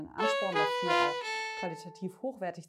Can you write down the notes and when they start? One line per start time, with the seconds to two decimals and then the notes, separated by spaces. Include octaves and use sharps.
0.19 A4 C#5
0.54 G#4 B4
0.88 F4
1.23 A4